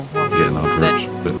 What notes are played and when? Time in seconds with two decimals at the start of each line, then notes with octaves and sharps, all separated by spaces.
0.14 G#2 F#3 B3 F#4 G#4 B4
0.30 G#4
0.64 G#4
0.81 G#4